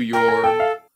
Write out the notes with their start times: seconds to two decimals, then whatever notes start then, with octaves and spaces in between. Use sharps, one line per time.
0.13 A#4 G5
0.28 G#5
0.44 A4 G5
0.60 F5